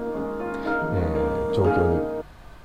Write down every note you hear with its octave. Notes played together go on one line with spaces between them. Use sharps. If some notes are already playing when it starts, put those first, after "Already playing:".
Already playing: A#3 C#4 D#4 F4
G#3 C#4
C#4 F4
A#3 D#4 G#4 F5 A#5 F6
F3 A#3
A#3
G#3 C#4
A#3 D#4
A#3
C#4
A#3 D#4 G#4 F5 G#5 F6
A#3 D#4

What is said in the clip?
え、状況に